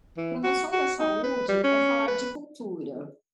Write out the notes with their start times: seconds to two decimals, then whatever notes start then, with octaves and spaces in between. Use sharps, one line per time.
0.17 E3
0.43 F#4
0.72 F#4
0.99 D#4
1.23 B4
1.48 G3
1.63 C#4
2.08 B4